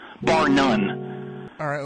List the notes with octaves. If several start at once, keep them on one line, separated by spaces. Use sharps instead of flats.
C#3 G3 G#3 A#3 F#4 A#4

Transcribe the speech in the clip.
bar none. All right.